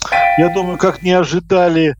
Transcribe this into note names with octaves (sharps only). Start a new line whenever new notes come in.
F5 G5 A6 B6 D7 D#7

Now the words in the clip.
я думаю, как не ожидали